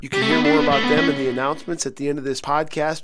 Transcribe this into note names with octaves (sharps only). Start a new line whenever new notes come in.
G3
A3
B3
D4
B3
A3
B3
C#4